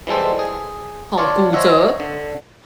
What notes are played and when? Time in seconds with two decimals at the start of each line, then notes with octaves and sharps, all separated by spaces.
0.07 E3 G3 G#3 A4 C5
0.39 G#4
1.18 D4 F4 C#5 D5
1.53 C5 C#5 D#5 E5 F#5
2.00 D3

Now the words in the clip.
好、骨折，